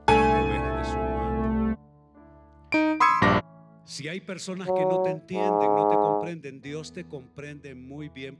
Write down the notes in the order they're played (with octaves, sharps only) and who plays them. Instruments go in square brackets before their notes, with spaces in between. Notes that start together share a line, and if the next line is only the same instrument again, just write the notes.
[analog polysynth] C2 A3 [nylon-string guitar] A#2 D4 A4 [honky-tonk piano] G#5
[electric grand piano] D#4 D7
B5 C6 D#6 E6 G#6 C#7
A#1 G2 D6 A#6
[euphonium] F#3
G#2